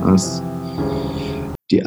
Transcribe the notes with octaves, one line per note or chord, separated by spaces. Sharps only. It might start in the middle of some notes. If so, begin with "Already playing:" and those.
Already playing: F2 C3 E3
F2 C3 E3
E1 D2 C#3 E3 G3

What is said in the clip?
als die